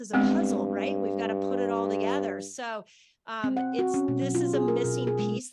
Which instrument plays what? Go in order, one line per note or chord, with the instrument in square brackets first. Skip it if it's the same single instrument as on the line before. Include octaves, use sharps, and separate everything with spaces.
[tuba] G2 [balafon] G#3 B3 C4
[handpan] C4
F#5
F#4
C#4
B2
F#3
F4
G#4
A#4
B2
G#4
G#3